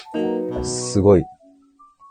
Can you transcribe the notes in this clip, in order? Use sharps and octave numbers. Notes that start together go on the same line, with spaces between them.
F#3 A#3 D#4 B4
B2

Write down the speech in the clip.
すごい、